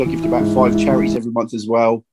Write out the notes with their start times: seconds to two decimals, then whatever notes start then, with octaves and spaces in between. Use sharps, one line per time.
0.06 E3
0.23 E4
0.40 G#2
0.57 G#2
0.75 E4
0.92 E3